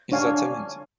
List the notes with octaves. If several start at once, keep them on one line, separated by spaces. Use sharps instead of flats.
D4 C#5 F5 G#5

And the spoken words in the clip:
Exatamente